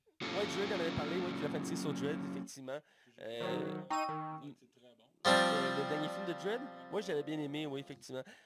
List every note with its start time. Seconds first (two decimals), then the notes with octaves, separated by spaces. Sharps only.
0.22 F#3 A#3 C#4 F4 G4 A4
3.40 D#3 F#3 C5
3.90 D#4 G5 C#6 E6 D#7
4.09 D#3
5.25 F3 G3 C4 D4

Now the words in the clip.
ouais, Dread il en avait parlé, ouais, qu'il voulait faire une série sur Dread, effectivement. Euh, le film. Très bon. Euh, le dernier film de Dread? Ouais. Je l'avais bien aimé, oui, effectivement.